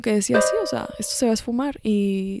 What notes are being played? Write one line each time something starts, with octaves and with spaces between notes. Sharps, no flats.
B4 C5 D5 D#5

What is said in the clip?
que decía, sí, o sea, esto se va a esfumar y,